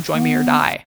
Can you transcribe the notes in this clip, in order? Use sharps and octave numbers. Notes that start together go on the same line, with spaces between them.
A#3
B3